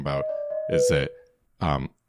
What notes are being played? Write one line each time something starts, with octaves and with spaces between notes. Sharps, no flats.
D#5
D5
D#5
B4